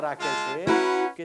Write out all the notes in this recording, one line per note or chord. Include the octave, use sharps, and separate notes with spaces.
G#3 F4 A5
C#4 E4 F#4 B4 F#5 A#5